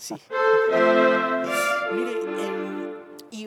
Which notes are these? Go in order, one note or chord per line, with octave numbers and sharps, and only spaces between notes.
A4 C5
F3 A3 C4 C5 E5
D5 F5
F4 A4
G3 D4 F4 A4